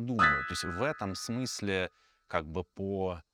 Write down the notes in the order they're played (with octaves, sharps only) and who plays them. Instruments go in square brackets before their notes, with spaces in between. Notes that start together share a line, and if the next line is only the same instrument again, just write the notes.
[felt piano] D#6 E6 F#6 G#6 A6 B6